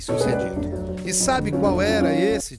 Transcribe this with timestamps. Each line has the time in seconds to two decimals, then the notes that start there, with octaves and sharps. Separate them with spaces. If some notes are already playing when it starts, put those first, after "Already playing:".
0.08 B2 A4 C#5
0.20 C#2 G#4 B4
0.32 B4 D5
0.41 F#3
0.56 F1 D4
0.72 F#3
0.89 F#3
1.05 F#3
1.20 F2
1.36 D3
1.52 F#3 C#4 F4
1.65 D4
1.68 F1
1.77 D4
1.85 F#3 C#4 F4
2.00 F#3 C#4 F4